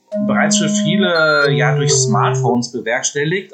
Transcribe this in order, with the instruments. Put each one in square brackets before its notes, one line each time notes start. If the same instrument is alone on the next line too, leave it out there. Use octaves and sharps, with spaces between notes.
[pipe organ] G#3
F6
D3
C3